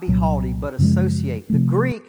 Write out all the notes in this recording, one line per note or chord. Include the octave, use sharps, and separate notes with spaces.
C2 A#2 F#3
F#2 C#3 F3 G#3
C3 F3 A3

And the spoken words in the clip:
be haughty, but associate. The Greek